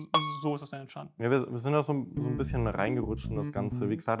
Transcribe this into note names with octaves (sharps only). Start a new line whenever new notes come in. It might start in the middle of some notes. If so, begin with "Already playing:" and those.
C#6
D3
D2
A#1
C#3
D4
C2
A1
D3
B2
B2
E3